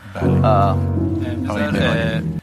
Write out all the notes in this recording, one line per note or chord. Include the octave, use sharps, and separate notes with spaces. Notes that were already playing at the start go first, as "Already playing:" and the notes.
F#1 F#2 C#3 F#3 B3
G#2 F#3 C#4 E4
E1 D#2 D#3 F#3 C#4